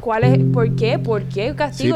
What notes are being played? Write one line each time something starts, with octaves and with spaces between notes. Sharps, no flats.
C3 F3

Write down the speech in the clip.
¿Cuál es, ¿Por qué? ¿Por qué Sí, castigo?